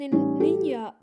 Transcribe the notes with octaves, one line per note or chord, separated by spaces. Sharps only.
A2 E3 G3 C#4 D#4
G4 A4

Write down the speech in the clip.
den Ninja